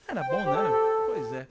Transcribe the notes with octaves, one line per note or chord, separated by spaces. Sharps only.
G5
C5
G5
G4
A4